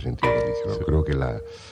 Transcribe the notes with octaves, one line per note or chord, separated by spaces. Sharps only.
A#4 D5 B5